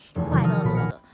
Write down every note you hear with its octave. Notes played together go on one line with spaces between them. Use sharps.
F1 E2 A3 G#5
C3 D#3 E3 F#3 G3 A#3
C#5 F#5 A5 A#5 D#6 F6
B1 A#2 F#4 B5
F#5 G#5 F6 A#6 C#7